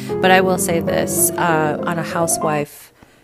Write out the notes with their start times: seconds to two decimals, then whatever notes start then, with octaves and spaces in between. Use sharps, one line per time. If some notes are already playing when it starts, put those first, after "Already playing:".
Already playing: G#2 C3
0.09 F2 G#4
0.24 A#3 A#4
0.40 F2
0.56 G3
0.71 G1
0.86 G1 C#5
1.02 E3
1.17 F3 E5
1.32 F3
1.48 C4 A#4
1.64 G#2
1.79 G#1 C5
1.95 E3
2.10 G#1 C#5
2.21 E5
2.26 G#1 F5
2.41 G#3 C6